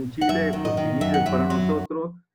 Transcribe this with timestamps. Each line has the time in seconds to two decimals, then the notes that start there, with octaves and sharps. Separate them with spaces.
0.21 F#5
0.29 F#2 E5
0.53 D#3
0.65 D#5
0.77 D#3
1.01 F#2 E5
1.14 F#5
1.26 F#2 E5
1.50 F#3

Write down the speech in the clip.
en Chile, cochinillas para nosotros,